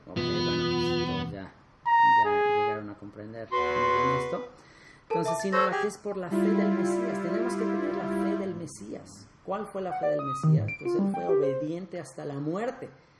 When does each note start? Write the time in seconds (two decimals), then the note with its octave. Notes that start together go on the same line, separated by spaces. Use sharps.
0.17 E1 F#2 B3 F4
1.87 A#5
2.25 G#4
3.52 E2 F#4 B4 C6
5.10 A4 A#4 A5
5.25 E5 A5 D6
5.40 A6
5.53 A4 C5 C#5 A#6
5.72 G4 G#4
6.30 G3 E4 F4
9.91 F#5
10.03 D5
10.19 D#6
10.44 D#3
10.57 G#2
10.68 D7
10.85 F4
10.99 G3
11.14 G5
11.29 G4
11.43 C5